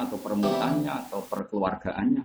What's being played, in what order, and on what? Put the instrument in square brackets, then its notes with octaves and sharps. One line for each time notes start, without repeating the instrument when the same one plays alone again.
[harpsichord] C3 E3 G3 B3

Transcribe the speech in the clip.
atau permutannya atau perkeluargaannya,